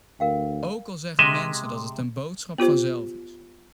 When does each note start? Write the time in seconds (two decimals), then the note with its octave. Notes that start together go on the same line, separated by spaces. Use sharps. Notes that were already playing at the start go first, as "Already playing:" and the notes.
0.20 D2 A#4 F5 G5
1.19 C3 G#3 D#5 E5
2.58 B3 F4 G4 C5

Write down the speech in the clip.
Ook al zeggen mensen dat het een boodschap vanzelf is,